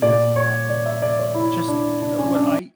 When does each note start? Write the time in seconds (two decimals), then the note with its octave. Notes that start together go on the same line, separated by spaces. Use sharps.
0.02 A#2 D5
0.36 C#5
0.70 D5
0.86 E5
1.02 D5
1.18 C#5
1.35 E4
1.68 D4
2.02 D4
2.18 C#4
2.35 D4